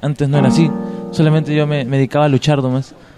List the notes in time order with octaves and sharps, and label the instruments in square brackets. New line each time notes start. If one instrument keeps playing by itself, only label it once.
[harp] A#2 F3 G3 C#4 A4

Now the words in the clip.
antes no era así, solamente yo me, me dedicaba a luchar nomás,